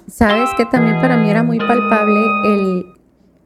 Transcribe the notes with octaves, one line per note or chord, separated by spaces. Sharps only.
G4 F5 C6 E6
B2 E3 G#4
C2 G#3 A#4 D5 D#6